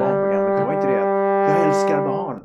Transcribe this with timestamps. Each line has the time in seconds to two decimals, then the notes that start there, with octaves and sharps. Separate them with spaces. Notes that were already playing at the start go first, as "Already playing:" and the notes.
Already playing: G3
0.66 G3